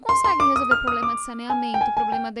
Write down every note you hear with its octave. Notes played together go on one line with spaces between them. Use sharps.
C6
C6
D6
D#6
F6
D#6
D6
G#5
G5
G#5
G#5
G5